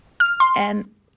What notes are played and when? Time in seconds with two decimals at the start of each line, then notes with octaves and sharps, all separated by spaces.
0.20 F6
0.40 C6